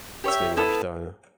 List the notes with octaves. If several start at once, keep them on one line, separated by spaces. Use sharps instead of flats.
G4 C#5 E5
B3 E4 A4